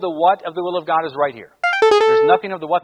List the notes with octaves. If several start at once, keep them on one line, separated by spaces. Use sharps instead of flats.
F5
G5
A4
G#4
A4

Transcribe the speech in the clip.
the what of the will of God is right here. There's nothing of the what